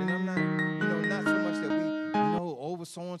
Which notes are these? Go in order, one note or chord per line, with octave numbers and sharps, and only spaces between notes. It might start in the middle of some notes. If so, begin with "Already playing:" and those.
Already playing: F#3
A#6
D#3 B6
A#6
G#3 F#6
A#6
D#4 F6
D#4
G#3 G#5